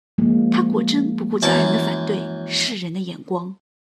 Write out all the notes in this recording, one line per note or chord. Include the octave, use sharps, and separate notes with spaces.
F3 G#3 A#3
F#2 E3 A5